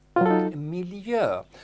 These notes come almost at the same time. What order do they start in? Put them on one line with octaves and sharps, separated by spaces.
F4 F#3 A4 D#4